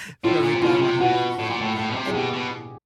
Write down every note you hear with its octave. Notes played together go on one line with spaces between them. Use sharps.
A2 F4
A#2
C3
B2 F4
C#3
C3
B2 F#4
A2
A#2
A2
A2
B2
C3
G#4
B2 G4
B2